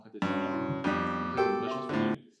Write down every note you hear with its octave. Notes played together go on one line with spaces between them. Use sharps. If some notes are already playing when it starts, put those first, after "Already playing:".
G2 C#4 F#4 C#5
E4 C6
F2 G3 B3 D4 D6
F#4 G4 A4 A#4 G5
E5 C6
A2 D3 B3 F4 C5